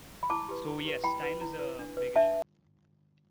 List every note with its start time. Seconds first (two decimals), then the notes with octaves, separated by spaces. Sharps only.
0.23 B5
0.30 E4 A5 D6
0.48 G4 B4
0.67 E4
0.85 G4 B4
1.04 E4 G5 B5
1.23 B4
1.41 E4
1.59 B4
1.79 D4
1.97 B4
2.16 D4 E5 A5